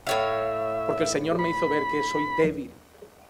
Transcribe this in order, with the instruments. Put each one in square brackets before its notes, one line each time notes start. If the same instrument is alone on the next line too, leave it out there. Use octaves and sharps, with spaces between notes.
[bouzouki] A2 C#5 F5 [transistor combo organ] E5
[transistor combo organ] B5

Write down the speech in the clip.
porque el Señor me hizo ver que soy débil